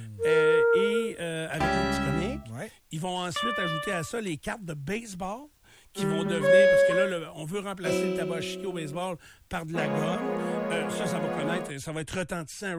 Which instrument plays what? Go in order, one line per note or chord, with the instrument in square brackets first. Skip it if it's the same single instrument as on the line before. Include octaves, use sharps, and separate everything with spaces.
[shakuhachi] A#4
[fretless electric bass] C#2 [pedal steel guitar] G3 C#4 [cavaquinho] G4 [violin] E5
[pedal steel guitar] D5
[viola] G3
C#5
[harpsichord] F#3 C4 E4
[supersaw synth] F3 G#3 A#3 B3 G#4 C#5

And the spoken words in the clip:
euh, et euh, avec les petits comiques. Ouais. Ils vont ensuite ajouter à ça les cartes de baseball qui vont devenir, parce que là, le- on veut remplacer le tabac chiqué au baseball par de la gomme. Euh, ça, ça va connaître, ça va être retentissant.